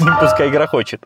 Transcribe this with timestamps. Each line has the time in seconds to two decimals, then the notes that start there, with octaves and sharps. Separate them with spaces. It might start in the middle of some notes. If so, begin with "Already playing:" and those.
0.02 D6
0.07 F6
0.12 A5
0.17 D#5
0.23 E6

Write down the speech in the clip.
ним, пускай грохочет.